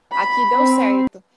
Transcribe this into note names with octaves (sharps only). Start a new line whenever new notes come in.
B5
C4